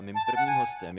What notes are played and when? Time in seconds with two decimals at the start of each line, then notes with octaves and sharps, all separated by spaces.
0.15 A5
0.26 A5
0.36 F#5
0.47 G#5